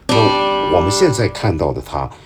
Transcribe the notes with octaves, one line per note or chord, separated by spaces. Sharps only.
G3 D4